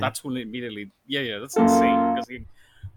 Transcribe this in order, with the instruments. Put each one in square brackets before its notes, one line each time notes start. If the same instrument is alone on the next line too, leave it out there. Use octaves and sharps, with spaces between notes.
[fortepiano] F#2 A#3 A4 [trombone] F4